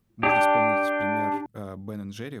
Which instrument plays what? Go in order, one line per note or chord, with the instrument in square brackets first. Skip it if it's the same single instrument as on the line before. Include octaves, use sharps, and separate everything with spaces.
[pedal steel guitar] D4 G4